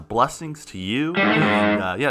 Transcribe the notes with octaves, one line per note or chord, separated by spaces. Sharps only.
G3
G#2
A3
D#3
G#2